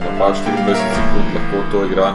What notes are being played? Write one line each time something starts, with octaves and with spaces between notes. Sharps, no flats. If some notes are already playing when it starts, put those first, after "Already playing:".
E2 D3 G3 F5
E5
A#2 G3 A#3 G5
F5
E5
A#4
C#5
A2 E3 A#3 A#4